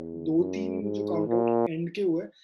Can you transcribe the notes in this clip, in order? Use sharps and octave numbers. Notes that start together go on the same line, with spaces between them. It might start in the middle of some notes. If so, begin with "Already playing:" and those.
Already playing: E2
F#2
G#2
A#2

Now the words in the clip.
दो तीन जो काउंट आउट एंड के हुए